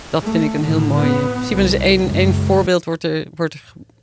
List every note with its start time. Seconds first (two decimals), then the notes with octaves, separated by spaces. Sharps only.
0.21 A3
0.62 A2 D3
0.93 B3
1.50 C2
2.02 C#2 F#2